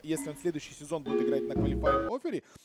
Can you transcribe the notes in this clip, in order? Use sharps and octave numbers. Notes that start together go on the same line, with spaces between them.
C#4
A#3 B3 F4 G#4
B1 A2 F5
E4 G#4 C#5 D#6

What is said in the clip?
если он следующий сезон будет играть на квалифайинг офере,